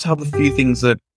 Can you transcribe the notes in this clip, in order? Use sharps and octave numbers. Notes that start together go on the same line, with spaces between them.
D3
G2 G4
B1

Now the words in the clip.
to have a few things that